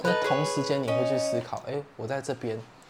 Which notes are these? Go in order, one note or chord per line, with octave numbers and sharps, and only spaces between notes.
D#4 A4 B4
G#4 B4 C#5
C#4 D#4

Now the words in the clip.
但同时间你会去思考，哎、我在这边，